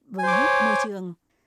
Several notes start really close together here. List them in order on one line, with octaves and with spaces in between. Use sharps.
G#5 C5 D6 C#5